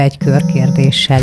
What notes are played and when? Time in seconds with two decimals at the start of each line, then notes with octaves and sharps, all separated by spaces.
0.21 E3 F#3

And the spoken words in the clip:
egy körkérdéssel,